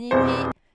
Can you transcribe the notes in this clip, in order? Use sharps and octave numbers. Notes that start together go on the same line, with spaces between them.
F1 E2 B2 C5